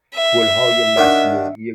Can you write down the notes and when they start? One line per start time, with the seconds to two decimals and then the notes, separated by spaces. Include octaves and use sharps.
0.15 E5
0.97 D#3 D4 F#4